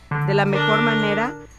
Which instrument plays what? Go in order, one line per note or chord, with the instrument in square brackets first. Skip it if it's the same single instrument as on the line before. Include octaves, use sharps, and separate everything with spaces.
[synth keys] D3
[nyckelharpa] D4 A#4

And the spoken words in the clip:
de la mejor manera